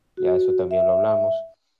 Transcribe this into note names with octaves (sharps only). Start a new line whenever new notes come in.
F#4
E5